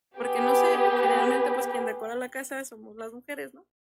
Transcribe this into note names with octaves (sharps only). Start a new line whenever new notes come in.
B3 G4 G#4 B4